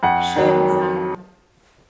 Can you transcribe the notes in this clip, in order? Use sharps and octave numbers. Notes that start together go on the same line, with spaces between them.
F2 F#5
D#3 F#3
F2